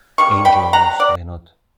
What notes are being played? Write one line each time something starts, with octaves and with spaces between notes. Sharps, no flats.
C#3 G3 A#3 C#6
G5 B5
F#5 A#5
D5 F#5